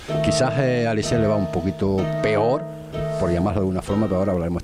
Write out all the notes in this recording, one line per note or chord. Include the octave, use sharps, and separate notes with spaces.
D#3 A3 D#4 A4
D#3 A3 D#4 A4
D#3 A3 D#4 A4
D#3 A3 D#4 A4
C4 D#4 A#4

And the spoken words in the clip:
Quizás eh, a Eliezer le va un poquito peor, por llamarlo de alguna forma, pero ahora hablaremos